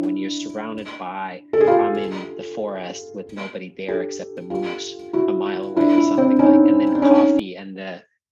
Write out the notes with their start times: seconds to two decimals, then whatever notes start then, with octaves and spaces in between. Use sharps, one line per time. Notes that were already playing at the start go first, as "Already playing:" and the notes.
Already playing: D4 E4
1.53 A4
1.61 G#4
1.67 F4 G4
3.88 G4 A4
4.50 F4 G4
5.13 E4 F#4
5.76 D4 E4
5.98 D4 E4
6.18 C4 D4
6.39 C#4 D#4
6.95 D4
7.02 C#4 D#4